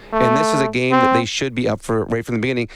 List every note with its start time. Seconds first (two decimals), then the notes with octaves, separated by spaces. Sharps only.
0.13 A3
0.91 C4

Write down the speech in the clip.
And this is a game that they should be up for right from the beginning